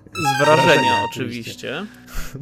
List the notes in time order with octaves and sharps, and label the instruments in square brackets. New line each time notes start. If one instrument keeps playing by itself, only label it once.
[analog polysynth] E6
G#5
G6
A#5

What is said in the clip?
z wrażenia, wrażenia, oczywiście.